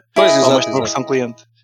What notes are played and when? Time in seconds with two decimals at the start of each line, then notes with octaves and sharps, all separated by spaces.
0.16 E4 G#4 D#5